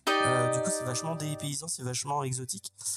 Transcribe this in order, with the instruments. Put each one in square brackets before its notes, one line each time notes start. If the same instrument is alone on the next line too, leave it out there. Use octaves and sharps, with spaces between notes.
[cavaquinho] D#4 G4 D5 D#5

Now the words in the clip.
Euh, du coup, c'est vachement dépaysant, c'est vachement exotique,